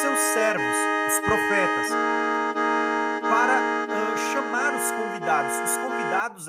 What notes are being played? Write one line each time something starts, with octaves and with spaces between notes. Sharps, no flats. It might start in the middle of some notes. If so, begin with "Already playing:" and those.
Already playing: D#4 G#4 D#5
D#4 G#4 D#5
D#4 G#4 D#5
A#3 D#4 G#4
A#3 D#4 G#4
A#3 D#4 G#4
A#3 D#4 G#4
A#3 F4 G#4
A#3 F4 G#4
A#3 F4 G#4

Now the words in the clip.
seus servos, os profetas, para uh, chamar os convidados. Os convidados